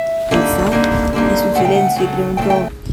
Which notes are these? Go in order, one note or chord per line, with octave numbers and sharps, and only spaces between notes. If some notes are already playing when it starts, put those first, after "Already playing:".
Already playing: E5
D3 G3 A#3 D#4
D3 G3 A#3 D#4
D3 G3 A#3 D#4
C#3 F#3 A3 F#5
G5
F#5
C#3 F#3 A3
C#3 F#3 A3 G5
G5